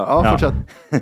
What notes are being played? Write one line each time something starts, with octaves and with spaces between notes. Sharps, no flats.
D1 C2